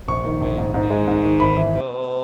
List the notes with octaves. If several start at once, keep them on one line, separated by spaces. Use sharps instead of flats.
A#1 C#6
D#3
A#1
G#2
G#2
G#3
G#2
D#3
G#1 B5
E3